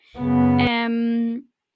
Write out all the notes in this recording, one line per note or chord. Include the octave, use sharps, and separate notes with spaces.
F#2 C#3 B3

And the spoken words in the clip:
Ähm,